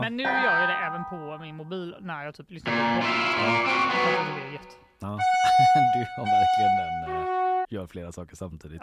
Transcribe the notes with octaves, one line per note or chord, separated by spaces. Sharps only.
G5 A#5 B5 D#6 G6 A6
A#2
E4 F4
A#2
C4 F#4
F#3 B3
F#5
F#5
F#4